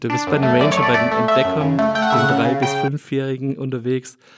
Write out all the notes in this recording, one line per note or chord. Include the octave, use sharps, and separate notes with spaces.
D4
F#2
A3
F#2 D5
C#5
A3
D5
A3 D5
A3
A3 E5
F#2
C#3
A3
A3 G5
F#5
C#3 E5
F#5
C#3
C#3
C#3 G5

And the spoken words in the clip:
Du bist bei den Rangern, bei den Entdeckern, den drei- bis fünfjährigen unterwegs